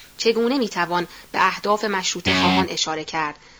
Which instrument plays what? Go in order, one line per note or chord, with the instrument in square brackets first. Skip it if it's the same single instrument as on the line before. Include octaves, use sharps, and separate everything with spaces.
[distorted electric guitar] F#2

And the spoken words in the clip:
چگونه می‌توان به اهداف مشروط خواهان اشاره کرد